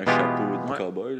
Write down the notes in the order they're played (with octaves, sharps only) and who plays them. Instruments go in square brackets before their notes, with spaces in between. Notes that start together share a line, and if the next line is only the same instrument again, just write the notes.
[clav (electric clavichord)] B2 E3 G#3 B3 F4 G4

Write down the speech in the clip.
un chapeau de Ouais. cowboy?